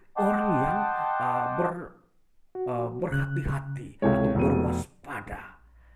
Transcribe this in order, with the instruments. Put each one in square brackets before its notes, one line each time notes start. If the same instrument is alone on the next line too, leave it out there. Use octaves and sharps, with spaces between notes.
[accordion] D#5 F#5 G5 A5 C6 D6
[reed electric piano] F#4
C#3 F#6
[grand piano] C#2 C3 C#5 [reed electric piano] G#3 E4 A4
[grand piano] F1 B2 D#7